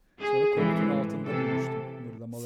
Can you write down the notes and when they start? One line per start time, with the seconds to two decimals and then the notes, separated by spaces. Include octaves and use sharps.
0.19 G#4
0.55 A2 E3 G#3 C4
1.27 C3 E3 C4 A4